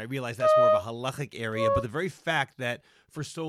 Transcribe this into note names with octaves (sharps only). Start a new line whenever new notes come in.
D#5
C#5